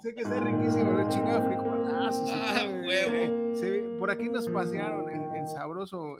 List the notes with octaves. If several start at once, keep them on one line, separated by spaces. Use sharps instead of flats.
G#2
A#2
D#3
A#3
G#3
A#3
C4
A#3
C4
A#3
C4
A#3
A#3
F3
D#3
D#3
D#3